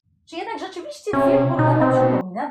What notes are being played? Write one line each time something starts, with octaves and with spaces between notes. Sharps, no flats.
C3 C#4
B2 D#4
C4